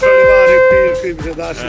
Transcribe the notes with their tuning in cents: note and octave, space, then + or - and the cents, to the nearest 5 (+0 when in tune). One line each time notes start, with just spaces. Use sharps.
C5 -20